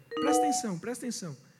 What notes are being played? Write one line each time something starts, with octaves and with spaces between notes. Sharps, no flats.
A#4
D#4
B4
F#5